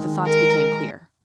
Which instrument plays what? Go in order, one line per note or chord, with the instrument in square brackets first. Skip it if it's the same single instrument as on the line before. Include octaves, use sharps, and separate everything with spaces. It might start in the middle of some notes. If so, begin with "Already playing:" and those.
Already playing: [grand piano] D#3 G#3 D#4
[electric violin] A#4